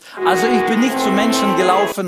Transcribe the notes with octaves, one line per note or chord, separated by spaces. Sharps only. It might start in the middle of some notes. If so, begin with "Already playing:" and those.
E2 D#3 G#3 F#4
A2 E3 A3 C4
F#2 E3 A3 G#4